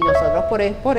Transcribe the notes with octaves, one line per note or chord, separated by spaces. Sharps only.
C#6
C#5
E5